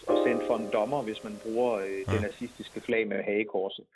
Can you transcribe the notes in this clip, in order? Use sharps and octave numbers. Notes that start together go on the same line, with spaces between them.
D#4 F4 G4 G#4 C5 D5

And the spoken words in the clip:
og sendt for en dommer, hvis man bruger øh, ja. det nazistiske flag med hagekorset.